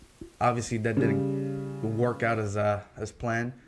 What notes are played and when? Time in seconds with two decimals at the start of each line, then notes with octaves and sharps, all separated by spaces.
0.97 C#3 G3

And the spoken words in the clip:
Obviously, that didn't work out as uh, as planned.